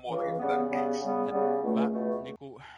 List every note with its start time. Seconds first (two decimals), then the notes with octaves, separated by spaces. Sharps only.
0.09 C#2 C#3 E3
0.39 C#3 G3 B3
0.69 C#3 G3 B3
1.00 C#3 G3 B3
1.30 C#3 G3 B3
1.61 C#2 B2 A3
1.91 C#2 B2 A3